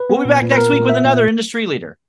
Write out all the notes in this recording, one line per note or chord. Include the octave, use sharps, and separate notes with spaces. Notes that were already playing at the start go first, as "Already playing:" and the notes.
Already playing: B4
B3
A#2
A#2
B4
B3 A#4
A#2
B3 E5
A#2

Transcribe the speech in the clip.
We'll be back next week with another industry leader.